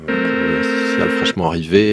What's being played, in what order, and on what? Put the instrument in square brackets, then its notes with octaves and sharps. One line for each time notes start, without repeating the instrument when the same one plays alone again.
[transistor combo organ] A3 C4 A#4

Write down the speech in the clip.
un provincial fraîchement arrivé.